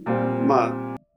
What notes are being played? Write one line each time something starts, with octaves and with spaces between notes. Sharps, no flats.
A#2 G3 C4 F4